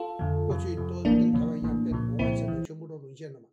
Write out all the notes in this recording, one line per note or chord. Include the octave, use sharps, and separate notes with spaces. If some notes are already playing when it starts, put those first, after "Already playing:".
Already playing: F4 A4
F2 D3 F3
F2 C3 F3
F2 C3 F3
A1 A2 E3 A#3 D4
D2 C3 F3
A1 A2 E3
C2 A#2 F3
C2 A#2 F3 C4 E4
E3